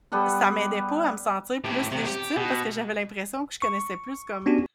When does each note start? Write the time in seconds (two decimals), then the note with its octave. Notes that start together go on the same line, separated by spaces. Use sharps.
0.12 G3 B3 A4 B4
1.64 A2 G4
1.92 E2 C3
2.07 G4
2.36 B2
3.62 C#6
4.46 B3 C#4 D4 F#4 G4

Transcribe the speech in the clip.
ça m'aidait pas à me sentir plus légitime parce que j'avais l'impression que je connaissais plus comme